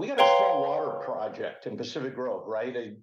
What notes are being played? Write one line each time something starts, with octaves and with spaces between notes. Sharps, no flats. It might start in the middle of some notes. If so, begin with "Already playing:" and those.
B4 C#5 F5 G5 A#5 C6